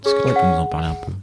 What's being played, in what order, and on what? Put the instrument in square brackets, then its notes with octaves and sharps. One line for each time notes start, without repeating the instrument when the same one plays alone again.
[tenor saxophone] C#4 [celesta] G#4
[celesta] F#5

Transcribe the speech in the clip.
Est-ce que tu peux nous en parler un peu?